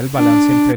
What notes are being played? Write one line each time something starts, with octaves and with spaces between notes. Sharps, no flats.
D4